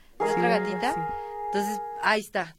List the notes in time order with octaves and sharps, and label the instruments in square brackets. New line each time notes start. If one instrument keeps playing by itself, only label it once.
[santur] G#4 A#4 F5 G#5